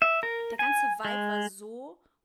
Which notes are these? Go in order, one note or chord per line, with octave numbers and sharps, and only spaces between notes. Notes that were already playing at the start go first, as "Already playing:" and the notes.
E5
A#4
G#5
G#3